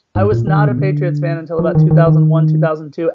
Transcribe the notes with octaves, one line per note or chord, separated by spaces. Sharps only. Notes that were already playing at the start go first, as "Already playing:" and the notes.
G#2
A#2
D#3
D3
B2
D3
F3
D#3
D#3
D#3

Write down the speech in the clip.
I was not a Patriots fan until about 2001, 2002.